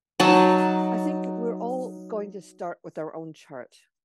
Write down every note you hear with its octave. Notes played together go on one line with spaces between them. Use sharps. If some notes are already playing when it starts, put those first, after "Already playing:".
F#3 D#4 A5